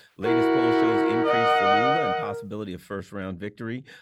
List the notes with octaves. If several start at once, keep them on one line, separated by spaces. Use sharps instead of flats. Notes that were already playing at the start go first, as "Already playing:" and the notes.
E4 F#4 A#4
D#5 F#5